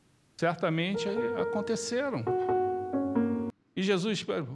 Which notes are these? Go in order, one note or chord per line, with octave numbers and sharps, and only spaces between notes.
A#4
A#4
A#4
F#4
F#4
C#4
A#3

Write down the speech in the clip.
certamente, aconteceram. E Jesus,